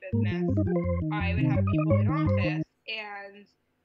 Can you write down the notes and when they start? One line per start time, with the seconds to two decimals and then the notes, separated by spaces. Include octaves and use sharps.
0.12 G#2 A#3
0.31 F3
0.48 G2 C4
0.57 D#4
0.66 F3 G4
0.76 C5
0.84 F2
1.02 D#3
1.20 F2
1.37 C3 D#3
1.55 G2 C#5
1.67 D#5
1.73 D#3
1.78 D#5
1.90 G#2 C#5
2.09 D#3
2.26 G2 C5
2.44 D#3